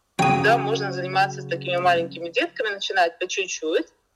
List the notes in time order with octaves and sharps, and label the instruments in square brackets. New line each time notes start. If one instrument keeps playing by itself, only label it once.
[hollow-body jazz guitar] C#3 F#3 [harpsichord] G5 D#6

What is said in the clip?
да, можно заниматься с такими маленькими детками, начинать по чуть-чуть,